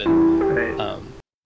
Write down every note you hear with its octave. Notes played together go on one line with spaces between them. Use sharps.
E2 E3 G3 E4
G4